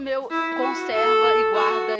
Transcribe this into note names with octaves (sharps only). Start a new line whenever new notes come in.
E4
F#4
A4
F#4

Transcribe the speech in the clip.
meu conserva e guarda,